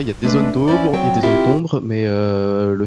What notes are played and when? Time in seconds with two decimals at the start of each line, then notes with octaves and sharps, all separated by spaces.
0.23 G#3 A3 D4 B4
0.50 D2
0.68 C#4 E4 C5 D5
0.93 F3 F#3 C4 G5
1.23 C4 E4 F4 G4 A#4 E5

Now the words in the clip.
Il y a des zones d'ombre, il y a des zones d'ombre, mais euh, le